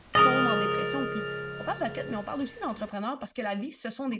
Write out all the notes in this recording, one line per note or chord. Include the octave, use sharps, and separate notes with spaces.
C#3 F3 G#3 A#4 D#5 D#6 A6 F7